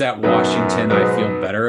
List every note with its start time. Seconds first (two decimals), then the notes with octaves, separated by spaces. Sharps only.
0.23 F#2 B2 F#3 B3 D#4
0.90 G#2 B2 F#3 B3 D#4